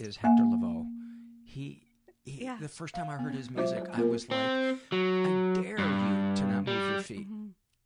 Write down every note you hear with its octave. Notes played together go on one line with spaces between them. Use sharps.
A#3 E5 G#5
F5
B3
F#3 G#3 F4 C5 E5 D6
A#3 B3 F4 A#4
C4
F#3
G2
G3